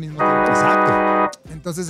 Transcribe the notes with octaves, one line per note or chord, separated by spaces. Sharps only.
G3 D#4 F#4 G#4 B4 D#5